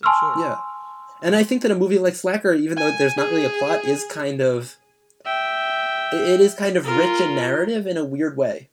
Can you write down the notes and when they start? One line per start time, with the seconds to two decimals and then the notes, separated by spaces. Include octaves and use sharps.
0.03 G#5 A5 C6 C#6 E6 F6
2.77 G#5
3.17 G#4
5.26 E5 G5
6.84 F4 A#4